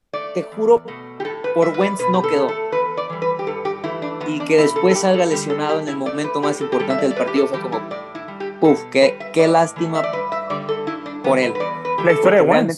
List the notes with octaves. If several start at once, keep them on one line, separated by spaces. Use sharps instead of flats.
A3 D5
E2
B2 A3
G4
A2 A4
B4
G3 E5
B4
D5
B2 B4
G4
A4
A3
A4
E2 B4
D5
E3 G3
B4
G4
G2 A4
G4
E3 A3 E4
D4
E2 B3
D4
B2 A3 E4
A4
A4
G2 G4
A4
D3 G3 G4
A4
B2 G4
E4
A3 D5
B4
A2 G4
A4
G4
G3 A4
E5
D5
D5
A2 B4
G4
A4
E3 G3 G4
E4
A2 D5
E4
G3
G4
B2 A4
G3 B4
E5
A2 D5
E3 A3
E5
D5
G2 B4
E5
D3 G3 D5
A4
G2 E4
D4
D3 G3 B3
B4
B4
E2 D5
B4
E3 A3 G4
A4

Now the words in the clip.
te juro, por Wentz no quedó. Y que después salga lesionado en el momento más importante del partido fue como, puff, qué, qué lástima por él. La historia de Wentz.